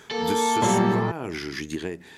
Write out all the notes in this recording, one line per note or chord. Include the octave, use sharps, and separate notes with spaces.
A#3 A4
A#2 F#3 G3 G4